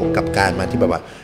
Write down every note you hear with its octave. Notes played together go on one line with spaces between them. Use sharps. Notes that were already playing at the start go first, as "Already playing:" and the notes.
Already playing: D2 B2 E3
E2
B3
B3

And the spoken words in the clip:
กับการมาที่แบบว่า